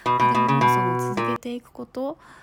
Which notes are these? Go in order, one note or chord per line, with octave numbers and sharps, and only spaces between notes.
B2
B2
B2
C#3
B2
A#2